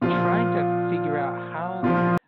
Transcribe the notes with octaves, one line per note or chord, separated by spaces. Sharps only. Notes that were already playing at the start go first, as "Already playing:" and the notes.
A#2 F3 F4
A#2 F3 F4